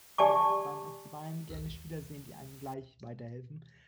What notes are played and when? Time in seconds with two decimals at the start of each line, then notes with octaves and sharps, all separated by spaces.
0.18 G4 D5 G#5 A5 D6